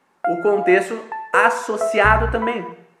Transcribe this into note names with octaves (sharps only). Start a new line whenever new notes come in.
F5
A5
B4
E5
B1
B5